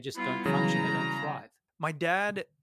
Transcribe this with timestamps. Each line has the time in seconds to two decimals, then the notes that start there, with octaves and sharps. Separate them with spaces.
0.15 G3 B3 E4 F4
0.46 C#3 E3 F#3 B3 A#5